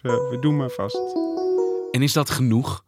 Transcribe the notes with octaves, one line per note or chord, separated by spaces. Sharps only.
B4
F#4
E4
F#4
A#4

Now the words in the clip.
we doen maar vast. En is dat genoeg?